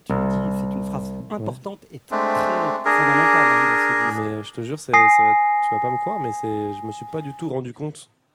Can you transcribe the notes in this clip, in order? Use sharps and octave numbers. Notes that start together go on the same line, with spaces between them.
C2
G#3 A3 C4 D4
D4 G#4 A#4
G#5 D#6 A#6 C7